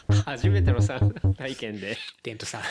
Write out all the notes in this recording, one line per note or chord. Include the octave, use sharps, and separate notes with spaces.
G#2
G#2
G2
F2
G2
G#2
G#2
G2